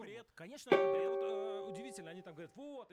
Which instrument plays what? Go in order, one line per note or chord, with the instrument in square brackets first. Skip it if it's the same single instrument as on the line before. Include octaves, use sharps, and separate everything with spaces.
[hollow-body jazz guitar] G4 C#5